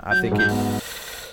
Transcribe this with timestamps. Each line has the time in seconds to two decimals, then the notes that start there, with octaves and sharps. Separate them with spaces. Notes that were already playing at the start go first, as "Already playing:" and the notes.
0.10 F#3 G6
0.31 G#2
0.38 G6
0.51 B3